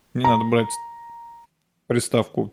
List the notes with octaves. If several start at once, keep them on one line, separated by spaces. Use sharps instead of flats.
A#5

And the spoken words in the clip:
Не надо брать приставку,